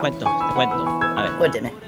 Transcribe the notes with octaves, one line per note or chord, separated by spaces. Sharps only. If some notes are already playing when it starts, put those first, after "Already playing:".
Already playing: E3 C#4 B5
G#5 C#6
B5 E6
F#5 B5
E3 B3 B5 E6
G#5 C#6
E6 G#6
C#6 F#6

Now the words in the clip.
cuento, te cuento. A ver, Cuénteme.